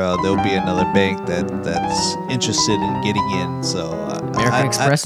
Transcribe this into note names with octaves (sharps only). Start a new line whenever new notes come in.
C6
D#3 B5
G2
G5
G2
G#5
D#3
G3 A5
G3
G3
B2
G2
G2
G2
G5
E3 G#5
A5
F#3 A#5
F#3
F#3
D#3
D#3 B5
G3 A#5
A5
C3
A#5
C3
C3 B5
C3
C3
E3
E3
G#3
E3
C3
G#3 C6
A#2
G#3